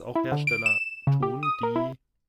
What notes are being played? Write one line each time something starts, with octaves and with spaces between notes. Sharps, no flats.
E4
D3
D7
E7
C#3
G4
D#6
A#4
E4